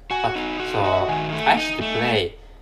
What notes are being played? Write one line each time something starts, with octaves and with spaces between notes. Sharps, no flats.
F#4 G#5
D#4
F#4
F#4 D#5
E5
F#5
D#3 G#5
A3
D#4
A3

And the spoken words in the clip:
but so I should play